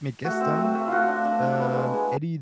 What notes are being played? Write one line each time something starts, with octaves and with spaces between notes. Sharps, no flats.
A3 F#4
C4
A3
A3
A3 F4 F#4
D4
D4
D4
B3
G#3
G#3